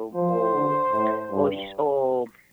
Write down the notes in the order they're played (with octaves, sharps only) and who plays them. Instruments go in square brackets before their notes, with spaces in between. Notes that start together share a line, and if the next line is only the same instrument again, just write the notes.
[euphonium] F3 [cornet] C5
[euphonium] D3
A2
G2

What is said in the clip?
o, o